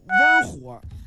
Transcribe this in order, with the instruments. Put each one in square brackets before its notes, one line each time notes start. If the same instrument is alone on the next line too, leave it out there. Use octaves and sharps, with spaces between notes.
[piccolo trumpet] F#5